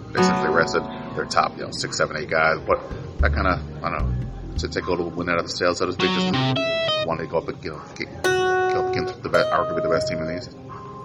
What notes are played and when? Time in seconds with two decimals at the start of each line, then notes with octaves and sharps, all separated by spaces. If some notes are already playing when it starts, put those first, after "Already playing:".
0.17 F#3 A3 B3
2.91 F2
3.19 D2
3.99 B1
4.22 F1
4.56 D#2
6.00 F#3
6.33 C3
6.56 E5
6.88 D#5
8.24 F#4
9.34 D#5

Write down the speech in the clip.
essentially rested their top, you know, six, seven, eight guys, what that kind of, I don't know, to take a little win out of the sail, so to speak, just to want to go up, and, you know, get, against the best, arguably the best team in the East.